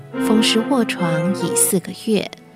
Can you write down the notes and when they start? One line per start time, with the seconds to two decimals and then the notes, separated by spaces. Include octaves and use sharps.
0.15 F3 C4 A#4
0.98 F3 C4 C5
1.40 A#4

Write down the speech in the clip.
风湿卧床已四个月，